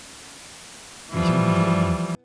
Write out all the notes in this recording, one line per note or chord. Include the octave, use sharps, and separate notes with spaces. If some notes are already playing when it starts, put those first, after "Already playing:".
E3 F3 G3